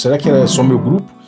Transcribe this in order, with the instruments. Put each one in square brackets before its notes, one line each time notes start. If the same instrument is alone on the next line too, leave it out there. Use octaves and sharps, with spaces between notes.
[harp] E3 F#3 G3 B3 D#4
D3 D#3 F3 F#3 C4 D4
A4 B5
F4